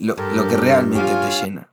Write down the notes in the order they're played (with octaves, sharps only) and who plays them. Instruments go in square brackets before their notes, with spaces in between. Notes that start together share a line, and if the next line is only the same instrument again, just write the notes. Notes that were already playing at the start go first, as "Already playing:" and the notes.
[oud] G2 [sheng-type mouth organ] G4 A4 A#4
[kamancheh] F4 F5 [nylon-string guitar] G4 [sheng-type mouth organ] C#5 G#5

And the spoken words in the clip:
lo, lo que realmente te llena.